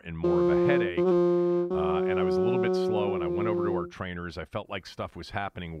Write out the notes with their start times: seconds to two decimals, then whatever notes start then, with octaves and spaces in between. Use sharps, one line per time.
0.24 F3
0.97 F3
1.05 F#3
1.11 F3
1.71 F#3
3.07 F#3
3.19 F3